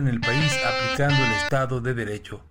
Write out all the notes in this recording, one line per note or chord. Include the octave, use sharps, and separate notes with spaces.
D4
D4
C4
D4